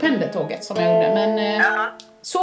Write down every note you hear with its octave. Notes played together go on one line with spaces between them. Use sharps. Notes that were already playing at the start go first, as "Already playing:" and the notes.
G#3
A3 F4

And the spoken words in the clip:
pendeltåget som jag gjorde. Men eh, så